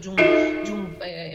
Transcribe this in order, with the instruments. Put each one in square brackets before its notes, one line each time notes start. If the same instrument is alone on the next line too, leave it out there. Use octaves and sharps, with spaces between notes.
[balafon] D#4 F4 F#4 A4 D#5 E5